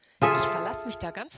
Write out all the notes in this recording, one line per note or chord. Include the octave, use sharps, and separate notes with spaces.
F4 G#4 A4 E5